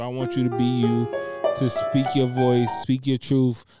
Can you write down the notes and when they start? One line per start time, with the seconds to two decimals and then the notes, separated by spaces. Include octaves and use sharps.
0.20 F4
0.52 G4
0.83 G#4
1.13 C#5
1.44 D5
1.76 E5
2.06 F#5
2.37 G5
2.67 A#5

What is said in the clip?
I want you to be you, to speak your voice, speak your truth.